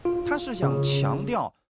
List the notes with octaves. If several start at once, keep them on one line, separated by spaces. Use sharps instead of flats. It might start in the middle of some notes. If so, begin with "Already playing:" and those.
F4
C#3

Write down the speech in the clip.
他是想强调